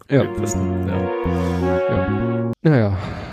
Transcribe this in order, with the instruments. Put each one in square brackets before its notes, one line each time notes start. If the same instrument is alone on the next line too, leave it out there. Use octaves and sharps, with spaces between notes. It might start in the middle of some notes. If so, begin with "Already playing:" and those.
[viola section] F#3 A#3 F4
[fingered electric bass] G#2
F#2
[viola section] B3 F4 A#4 C#5
[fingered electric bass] F2
[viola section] C#4 F#4 C#5
[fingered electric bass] F#2
G#2
A#2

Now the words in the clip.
Ja. ja. Ja. Naja